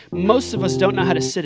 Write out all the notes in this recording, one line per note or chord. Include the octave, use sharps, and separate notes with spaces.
F2
C3
C3